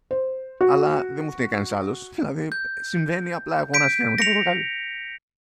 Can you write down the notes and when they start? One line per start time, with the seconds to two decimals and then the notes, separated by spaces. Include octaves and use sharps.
0.11 C5
0.61 F#4
2.52 G6
3.74 G6 B6 D7
4.18 A#6 C#7 F7